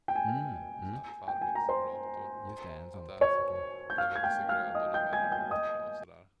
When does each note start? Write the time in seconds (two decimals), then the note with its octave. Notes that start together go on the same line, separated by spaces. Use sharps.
0.08 G5
0.15 G#5
1.28 G5
1.41 G#5
1.55 A#5
1.69 C5 C6
3.21 C#5 C#6
3.90 G6
3.98 F5 F6
4.16 G#6
4.23 G5 G6
4.49 F5 F6
4.75 D#5 D#6
4.94 G5 G6
5.12 G#5 G#6
5.32 G5 G6
5.51 D#5 D#6